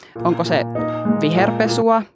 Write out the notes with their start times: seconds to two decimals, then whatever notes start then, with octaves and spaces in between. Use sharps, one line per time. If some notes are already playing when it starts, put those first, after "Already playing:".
0.15 A#2
0.46 A#2
0.75 D#4
1.05 G#3
1.35 A#2
1.65 A#2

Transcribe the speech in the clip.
Onko se viherpesua?